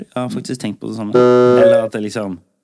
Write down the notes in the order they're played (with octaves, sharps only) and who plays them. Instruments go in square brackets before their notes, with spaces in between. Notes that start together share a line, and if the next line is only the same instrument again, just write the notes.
[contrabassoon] B2
[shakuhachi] C#5